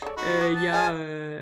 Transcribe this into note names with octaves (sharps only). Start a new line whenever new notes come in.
G#4 A4 C#5 D5
F#3 D#4 F#4 B5
F3 F#5 D6 D#6
A5
G#4 C#5 D#5 G5 G#5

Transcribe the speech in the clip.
il y a,